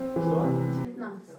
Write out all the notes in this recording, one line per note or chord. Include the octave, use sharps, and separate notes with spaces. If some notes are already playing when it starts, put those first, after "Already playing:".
Already playing: C4
E3
C3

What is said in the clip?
Что? 19